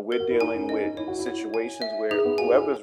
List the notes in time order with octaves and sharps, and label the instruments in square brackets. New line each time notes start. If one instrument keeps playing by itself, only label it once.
[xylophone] A#4
[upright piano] F#4
E4
[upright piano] D#4 [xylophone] G#5
[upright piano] C#4
[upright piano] D#4 [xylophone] D#5
[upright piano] D#4
[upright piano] E4 [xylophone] C#5
[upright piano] F#4
E4
[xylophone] C#5
G#5
E5
[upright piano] D#4 [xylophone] G#4
[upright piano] B3
[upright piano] F#4 [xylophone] G#5
[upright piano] E4